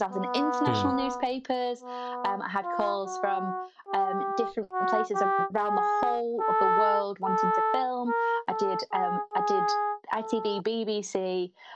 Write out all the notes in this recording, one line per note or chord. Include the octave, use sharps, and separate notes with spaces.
B3
B3
F4
F#4
G4
F#4
G4
G#4
A4
A4
A#4
A4
G#4
G#4
A4